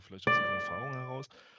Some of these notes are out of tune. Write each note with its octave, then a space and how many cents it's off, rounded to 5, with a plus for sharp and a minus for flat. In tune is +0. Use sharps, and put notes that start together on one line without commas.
D5 +10